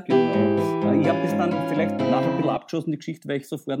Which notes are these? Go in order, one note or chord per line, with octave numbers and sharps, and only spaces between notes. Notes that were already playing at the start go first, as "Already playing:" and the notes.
E3 E4 G4
G#2
E3
G#2
E3 C#4 F4
G#2
E3 C#4 F4
G#2
C#3 C4 E4
F2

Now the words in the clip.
genau. Äh, ich habe das dann vielleicht nachher ein bisschen abgeschossen, die Geschichte, weil ich sofort,